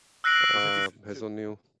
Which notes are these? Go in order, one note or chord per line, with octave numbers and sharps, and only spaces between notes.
E6 F#6 A#6 C7 D7 F#7